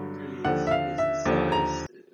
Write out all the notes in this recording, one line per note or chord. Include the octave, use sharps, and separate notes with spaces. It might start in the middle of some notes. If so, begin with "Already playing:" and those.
Already playing: G2 D3 F#3
D#2 D3 F3 F#5
E5
F5
E5
D#2 D3 F3
A#5